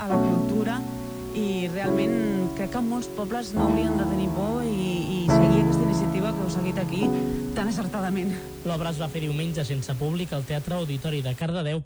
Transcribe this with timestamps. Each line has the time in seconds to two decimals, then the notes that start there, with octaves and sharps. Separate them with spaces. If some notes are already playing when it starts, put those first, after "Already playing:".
0.10 B2 F#3 A3 C#4 F#4
1.84 C#3 F#3 C#4 E4
3.56 D#2 D#3 A3 E4
5.28 C#2 C#3 E3 A3 E4
7.01 C#3 F#3 B3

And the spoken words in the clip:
a la cultura i realment crec que molts pobles no haurien de tenir por i, i seguir aquesta iniciativa que heu seguit aquí tan acertadament. L'obra es va fer diumenge sense públic al Teatre Auditori de Cardedeu,